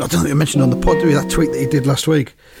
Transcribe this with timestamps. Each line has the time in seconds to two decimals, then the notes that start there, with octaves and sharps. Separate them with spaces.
0.54 F#3 C4 E4
0.87 A#4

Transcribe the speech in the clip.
I don't think we mentioned on the pod. Did we that tweet that he did last week?